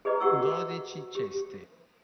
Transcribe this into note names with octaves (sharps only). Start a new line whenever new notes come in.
G#4 B4 C5 D#5 A#5 D6
F#4 G4 F#5 C#6 E6
G4